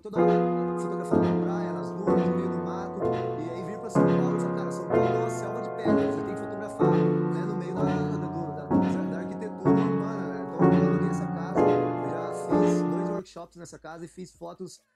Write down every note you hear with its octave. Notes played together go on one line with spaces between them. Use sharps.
F3 B3 F4 G#4
G#2 F3 A3
F#2 F3 B3 F#4 A4
B2 A3 F4
C#3 F3 G#3 B3
B2 A3 F4
A2 G#3 C#4
D3 F3 B3 F#4 A4
F#2 D3 F#3
G#2 F#3 C#4
C#3 F#3 A3 C#4 F#4
F2 D3 F#3 C#4 F#4
B2 A3 D4 F4 G#4
F3 A3 D4 G#4